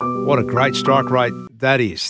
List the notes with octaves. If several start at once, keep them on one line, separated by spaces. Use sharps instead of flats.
B2 D6
G3
B2
G3
B2 E6
G3
B2 D6
G3
B2
F#3